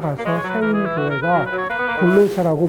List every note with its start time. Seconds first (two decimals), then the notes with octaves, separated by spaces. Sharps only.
0.18 A#3
0.25 G#3 C#5
0.38 C#5
0.44 F#3
0.49 B4
0.61 E3 A#4
0.74 G#4
0.86 E4
0.97 F#4
1.10 A#4
1.22 B4
1.33 F#3 A#4
1.46 B4
1.52 F#3
1.58 C#5
1.69 A#3 B4
1.79 B3
1.87 A#3
1.97 D#3
2.05 E3